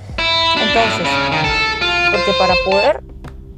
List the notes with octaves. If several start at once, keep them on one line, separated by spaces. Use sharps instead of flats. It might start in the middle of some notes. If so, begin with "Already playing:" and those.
E4
D4
A2
C#3
D#3
A4
F4
C5
A5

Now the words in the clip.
Entonces, porque para poder